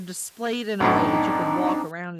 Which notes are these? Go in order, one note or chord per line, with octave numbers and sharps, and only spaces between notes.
B1 F#2 A2 C4 D4 D#4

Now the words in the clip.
displayed in a way that you could walk around